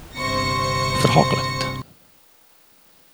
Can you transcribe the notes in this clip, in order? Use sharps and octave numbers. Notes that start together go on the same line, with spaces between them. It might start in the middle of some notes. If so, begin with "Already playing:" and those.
G1 C3 C5 C#6 A#6 C#7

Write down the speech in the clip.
verhagelt.